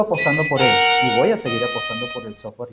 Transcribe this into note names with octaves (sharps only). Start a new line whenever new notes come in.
B6 D#7
A#4 F#5
D#5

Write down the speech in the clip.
apostando por él y voy a seguir apostando por el software